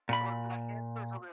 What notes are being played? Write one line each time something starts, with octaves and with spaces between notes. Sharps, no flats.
A#2 B5